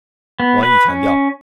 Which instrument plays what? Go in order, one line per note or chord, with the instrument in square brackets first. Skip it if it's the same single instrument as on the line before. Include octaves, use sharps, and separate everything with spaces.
[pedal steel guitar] B3
B4
C#4